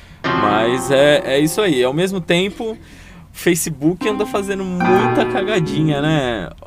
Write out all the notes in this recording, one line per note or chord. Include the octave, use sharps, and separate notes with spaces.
C3 F3 F#3 C4
C4
B2 A#3 B3 D#4 G5
B2 D#4 G4 A4
C#3 G#3 C#4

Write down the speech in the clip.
Mas é, é isso aí. Ao mesmo tempo, Facebook anda fazendo muita cagadinha, né?